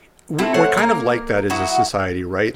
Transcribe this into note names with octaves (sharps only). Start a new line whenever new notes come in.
A3 C4 E4
A3 C5 C#5 F#5
A#3 A#4
F#3 E4 F#4 D#5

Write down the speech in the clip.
we- we're kind of like that as a society, right?